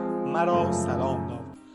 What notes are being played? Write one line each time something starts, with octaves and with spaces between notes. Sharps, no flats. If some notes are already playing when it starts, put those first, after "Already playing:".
Already playing: F3 G#3 C4 F4
F#2 C#3 F3 A3